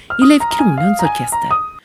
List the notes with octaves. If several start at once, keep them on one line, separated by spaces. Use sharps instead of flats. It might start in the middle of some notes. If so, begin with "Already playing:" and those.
F6
D#6
A#5
A#5
G#5
F5
A#5
G#5
A#5
D#6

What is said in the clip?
i Leif Kronlunds orkester